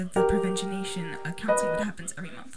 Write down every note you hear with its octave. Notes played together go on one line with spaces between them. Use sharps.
G4 A#4
B4 D#5